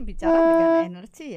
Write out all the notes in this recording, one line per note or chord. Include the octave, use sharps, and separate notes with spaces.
E4